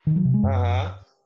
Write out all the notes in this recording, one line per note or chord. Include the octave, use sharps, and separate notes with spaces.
D#3
F#3
C3
G#3
F#2